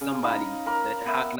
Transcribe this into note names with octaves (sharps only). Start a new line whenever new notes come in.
C#3
D#4 D#5 F5 B5
A#4 B5 D6
B3 B4 E5